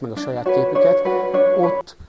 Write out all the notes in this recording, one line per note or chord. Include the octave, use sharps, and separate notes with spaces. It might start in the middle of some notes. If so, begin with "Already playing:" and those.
D4
F#4 B4 C#5
D4 C#5
F#4 B4
D4 C#5
B4 C#5